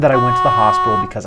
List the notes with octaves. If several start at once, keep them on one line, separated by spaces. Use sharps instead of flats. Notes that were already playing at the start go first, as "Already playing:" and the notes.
F#4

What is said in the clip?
that I went to the hospital because